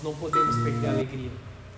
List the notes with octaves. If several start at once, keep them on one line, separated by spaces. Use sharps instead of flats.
F4 E6
A#2 A#3
C#4 D#4 D#5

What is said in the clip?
não podemos perder a alegria.